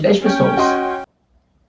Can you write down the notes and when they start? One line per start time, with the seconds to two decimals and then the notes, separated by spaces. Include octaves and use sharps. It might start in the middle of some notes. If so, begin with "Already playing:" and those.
0.21 C#4 G5
0.57 F#4 D#5 C6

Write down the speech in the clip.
10 pessoas.